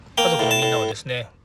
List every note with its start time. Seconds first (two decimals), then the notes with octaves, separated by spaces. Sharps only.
0.18 A#3 G5
0.39 A2
0.51 A5
0.62 A2